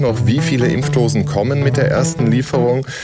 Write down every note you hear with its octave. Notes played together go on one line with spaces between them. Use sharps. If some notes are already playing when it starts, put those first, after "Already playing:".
A2
B2
E3
E3
D3
G2
A2
B2
D3
E3
D3
E3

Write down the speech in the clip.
noch, wie viele Impfdosen kommen mit der ersten Lieferung.